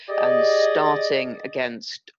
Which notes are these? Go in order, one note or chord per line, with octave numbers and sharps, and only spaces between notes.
G4 G#4 D5 D#5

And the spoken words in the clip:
and starting against